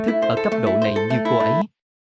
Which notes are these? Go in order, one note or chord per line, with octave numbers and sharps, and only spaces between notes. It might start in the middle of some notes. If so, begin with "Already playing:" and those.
Already playing: A3
E4
C5
A4
A3
E4
C5
A4
A3
E4
A3